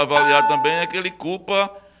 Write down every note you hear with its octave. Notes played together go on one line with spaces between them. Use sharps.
A5 F#6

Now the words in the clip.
avaliar também, é que ele culpa